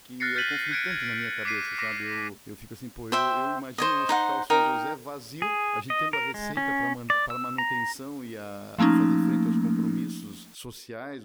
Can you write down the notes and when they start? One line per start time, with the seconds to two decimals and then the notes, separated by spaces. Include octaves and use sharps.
0.20 F6 F#6 A6 A#6 C7 C#7
0.35 F6 G6 A6 B6 D#7 F#7
0.71 F#6 G#6 C#7 D7
0.91 G#6
1.45 D6 B6 C7 D#7
1.78 D6 A#6 B6 D#7
3.12 C5 E5 G5
3.78 C5 C#5 D#5
4.09 D#4 C5 F#5
4.50 D#4 A#4 G5
5.42 G#4
5.90 D#5
6.13 A#4
6.34 G#3
6.57 C#4
7.10 D5
7.30 E6
7.58 A#5
8.78 F3 A3 A#3 C#4 D#4